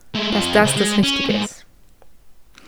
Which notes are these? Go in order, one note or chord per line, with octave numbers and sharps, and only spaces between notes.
G#3 A3
F2 F4
C#3 C4
G#3
C#4
G#2